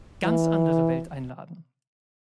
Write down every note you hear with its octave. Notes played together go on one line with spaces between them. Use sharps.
E3